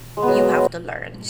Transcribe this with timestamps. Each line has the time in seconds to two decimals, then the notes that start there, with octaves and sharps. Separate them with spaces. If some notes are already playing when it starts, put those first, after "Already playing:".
0.17 G#3
0.22 B3
0.28 F#3